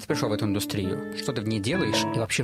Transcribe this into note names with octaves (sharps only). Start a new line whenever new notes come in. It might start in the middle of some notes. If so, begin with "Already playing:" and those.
A2 D4
G#3 A4
F2 C#3 E4 G#6 D7
A2 D3 D#3 A3 C#5 A#5